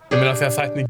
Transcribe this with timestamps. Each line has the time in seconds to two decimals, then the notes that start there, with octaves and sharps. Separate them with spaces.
0.11 D4 G4 G#4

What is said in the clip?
Ég meina þegar þættin